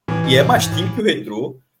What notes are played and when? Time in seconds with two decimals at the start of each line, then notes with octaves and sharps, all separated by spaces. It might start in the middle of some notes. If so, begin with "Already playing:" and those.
0.08 A2 E3
0.24 B2
0.34 A2
0.39 B2
0.56 G#2
0.72 A2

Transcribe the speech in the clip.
e é mais time que o Retrô,